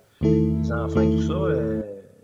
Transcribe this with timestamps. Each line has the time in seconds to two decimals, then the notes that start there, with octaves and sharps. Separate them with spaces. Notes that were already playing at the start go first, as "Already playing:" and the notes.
0.21 E2 D#3 A3 E4 A4
0.95 E2 D#3 A3 E4 A4